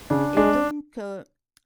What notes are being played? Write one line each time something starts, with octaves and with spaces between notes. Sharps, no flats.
C#3 D4
G#3 D4